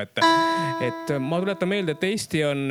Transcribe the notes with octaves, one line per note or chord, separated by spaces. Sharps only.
E4 B5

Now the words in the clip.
et, et ma tuletan meelde, et Eesti on